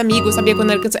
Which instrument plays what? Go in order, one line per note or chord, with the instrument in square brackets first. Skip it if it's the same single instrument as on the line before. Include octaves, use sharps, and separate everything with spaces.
[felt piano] F#2 [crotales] D#6
[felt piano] F#4
F#4